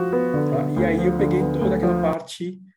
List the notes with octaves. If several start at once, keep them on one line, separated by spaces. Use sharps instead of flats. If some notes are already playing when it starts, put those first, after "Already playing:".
Already playing: F3 F#4
B3
D3
B3
D2
F3
D3
B3
D2
F3